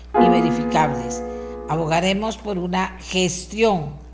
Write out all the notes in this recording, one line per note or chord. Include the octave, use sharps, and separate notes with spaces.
A#3 B3 F4 G#4